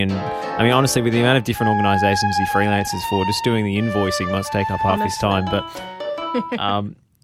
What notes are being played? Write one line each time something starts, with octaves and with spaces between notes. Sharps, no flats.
A3 C4 D#4 F4 G#4
G5
F3 C#4 A4 C5 D#5
D5 G5
C#3 G3 C4 D4 G#5 A5
G#5
A#5
D5
A5
G#5
E4
F#3
D5
E4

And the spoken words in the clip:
And I mean, honestly, with the amount of different organisations he freelances for, just doing the invoicing must take up half his time. But um,